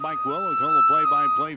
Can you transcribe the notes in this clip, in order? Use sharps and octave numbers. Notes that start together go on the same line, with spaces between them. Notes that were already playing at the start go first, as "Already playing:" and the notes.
Already playing: D#6
E6
E6
D#6